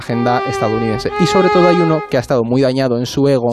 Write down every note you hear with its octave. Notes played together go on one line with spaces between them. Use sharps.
G4
G#4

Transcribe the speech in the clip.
agenda estadounidense. Y sobre todo hay uno que ha estado muy dañado en su ego.